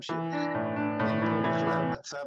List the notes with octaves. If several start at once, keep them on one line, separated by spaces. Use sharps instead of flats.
E3
D4
A2
D4
A2
E3
E3
E3